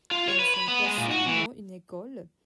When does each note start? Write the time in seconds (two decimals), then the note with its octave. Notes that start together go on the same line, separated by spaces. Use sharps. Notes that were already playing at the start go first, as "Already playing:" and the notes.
0.11 F4
0.28 C#5
0.39 B4
0.54 B5
0.68 B3
0.85 G#3
0.97 A#2
1.11 F#4
1.27 E3